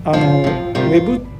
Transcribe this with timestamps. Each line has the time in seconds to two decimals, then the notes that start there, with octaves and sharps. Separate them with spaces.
0.13 C3 F3 F4
0.44 C3 F3
0.75 C3 D#3 G3 F4